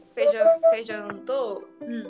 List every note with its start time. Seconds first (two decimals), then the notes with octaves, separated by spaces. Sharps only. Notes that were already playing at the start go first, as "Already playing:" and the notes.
0.20 C#5
0.24 D5
0.40 D#5
0.44 E5
0.63 E5